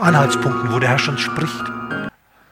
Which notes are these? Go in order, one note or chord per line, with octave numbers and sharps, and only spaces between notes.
A#2 F#3 B3 D#6 F6
D#6 F6
C#6 D#6
E6
D#6 F6
F#6
F6
D6 E6
D#6 F6
D#3 G#3 C#4 F6 G6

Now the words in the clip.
Anhaltspunkten, wo der Herr schon spricht.